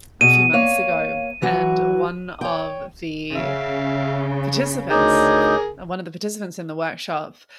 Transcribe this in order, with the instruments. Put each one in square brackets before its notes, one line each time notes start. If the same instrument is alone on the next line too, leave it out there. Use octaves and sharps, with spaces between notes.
[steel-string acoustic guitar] B2 G#4 [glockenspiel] D#7
[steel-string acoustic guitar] A#3 C#5 F5
E3 F#3 F#4
C#5 G5
[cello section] C#3 [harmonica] E5 F5
[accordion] D2 D#4 G6 [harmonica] G#4 A#4 [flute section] C#5 D6 D#6